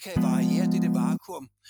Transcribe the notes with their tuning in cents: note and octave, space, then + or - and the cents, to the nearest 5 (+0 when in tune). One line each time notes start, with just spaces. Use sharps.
F3 +0 G#3 -10 B3 +0